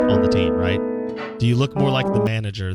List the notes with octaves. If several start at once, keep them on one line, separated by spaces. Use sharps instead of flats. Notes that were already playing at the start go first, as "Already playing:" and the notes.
Already playing: B3 D#4
A3
G3
G3
G#3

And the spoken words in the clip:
on the team, right? Do you look more like the manager